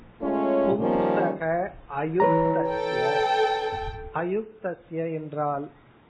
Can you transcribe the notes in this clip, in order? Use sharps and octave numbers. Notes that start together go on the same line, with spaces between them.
G#3 A3 C#4 F4 C#5
D#3 F3 G3 A#3 C#4
E3 B4 C#5 A#5
A4 G5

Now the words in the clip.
பும்சக அயுக்தஸ்ய. அயுக்தஸ்ய என்றால்